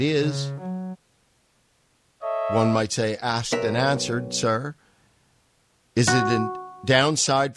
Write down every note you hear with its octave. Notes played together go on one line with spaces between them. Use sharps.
C#3
F#3
A4 C#5 D#5 E5
B1 A#4 E5
F#4